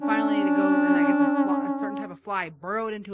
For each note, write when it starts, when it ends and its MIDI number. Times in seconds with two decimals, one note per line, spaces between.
0.01 2.14 61
0.01 1.98 62